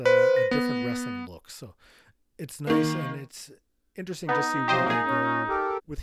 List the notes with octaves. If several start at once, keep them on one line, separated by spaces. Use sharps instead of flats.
B4 C5
A#6
B3
D#3 A#3
B3 D#4
C3 F3 F#3 G4 C5 D#5
A#3 G#4
C#4
G4 A4 A#4